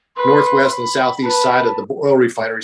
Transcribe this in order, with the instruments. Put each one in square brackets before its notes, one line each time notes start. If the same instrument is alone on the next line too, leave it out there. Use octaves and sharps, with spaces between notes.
[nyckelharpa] B4 [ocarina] C6
[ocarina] C6
B5
[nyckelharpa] B4 [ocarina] A5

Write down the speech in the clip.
northwest and southeast side of the oil refinery.